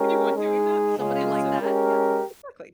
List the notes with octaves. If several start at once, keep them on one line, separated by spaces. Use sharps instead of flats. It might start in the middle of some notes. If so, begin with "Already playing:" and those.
Already playing: G#3 C#4 G4 A#4
G#3 D#4 G#4
C#3 G#3 C#4 F4 G#4
G#3 C#4 G4 A#4